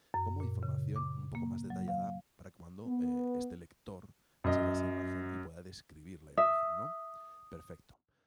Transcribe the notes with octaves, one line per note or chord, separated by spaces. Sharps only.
F#2
A#2
C#3
D6
A#3
F#3
F5
B3
F#2 D#5
E5 D#6